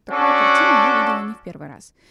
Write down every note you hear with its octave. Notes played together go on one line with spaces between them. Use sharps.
C#4 D4 F#4 A4 F#5 D6